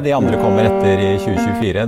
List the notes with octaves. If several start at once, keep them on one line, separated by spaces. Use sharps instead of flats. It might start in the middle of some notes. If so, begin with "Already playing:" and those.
G3 A#3
A#3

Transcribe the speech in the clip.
De andre kommer etter i 2024.